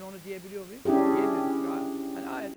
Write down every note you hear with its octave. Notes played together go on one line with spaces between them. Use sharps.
C#4 D4 E4 G4 G#4